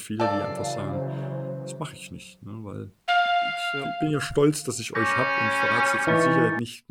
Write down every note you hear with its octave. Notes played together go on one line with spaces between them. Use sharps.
C#3 E3 F#3 A4 D5 F5
C5
F5
G3 C#4 D6 G6 A#6
G6 C#7
E3 D#4 G#5 C#6 A6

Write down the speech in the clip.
viele, die einfach sagen, das mache ich nicht, ne? weil ich, ja. bin ja stolz, dass ich euch habe und ich verrate es jetzt mit Sicherheit nicht